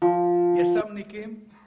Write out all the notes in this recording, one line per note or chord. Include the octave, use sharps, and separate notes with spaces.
F3